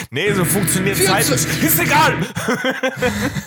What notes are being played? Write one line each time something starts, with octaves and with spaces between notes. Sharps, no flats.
D#2 B2 D3 E3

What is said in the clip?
Nee, so funktioniert Zeit nicht. Ist egal.